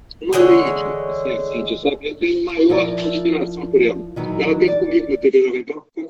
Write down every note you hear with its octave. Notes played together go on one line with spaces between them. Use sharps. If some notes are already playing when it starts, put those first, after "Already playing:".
D3 E3 G#3 C#5
F3 E4 A#4 D5
D#3 E3 F#3 D#4
D5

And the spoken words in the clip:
uma lady, assim, a Cíntia, sabe? Eu tenho maior admiração por ela. Ela esteve comigo na TV Jovem Pan,